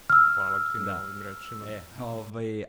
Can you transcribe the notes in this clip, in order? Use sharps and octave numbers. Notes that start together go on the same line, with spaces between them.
E6 F6